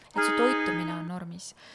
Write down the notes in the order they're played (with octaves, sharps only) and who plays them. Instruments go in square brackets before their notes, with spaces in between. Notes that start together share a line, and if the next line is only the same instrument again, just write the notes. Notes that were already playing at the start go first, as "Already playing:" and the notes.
[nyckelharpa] D#4 [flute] G#4 [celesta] A#5 F6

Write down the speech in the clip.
et su toitumine on normis.